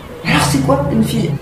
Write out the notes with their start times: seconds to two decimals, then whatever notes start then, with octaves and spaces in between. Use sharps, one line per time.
0.24 E2 C#3 E3
1.16 C#3 E3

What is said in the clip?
Alors, c'est quoi une fille?